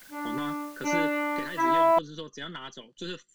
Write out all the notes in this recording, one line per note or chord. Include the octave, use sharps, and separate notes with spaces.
D4
D4
E4